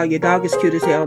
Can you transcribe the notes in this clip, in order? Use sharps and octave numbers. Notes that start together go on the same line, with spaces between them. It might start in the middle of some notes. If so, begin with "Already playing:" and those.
Already playing: C3 E3 A#3 C#4
A#4 C#5
G#4 C5
G4 A#4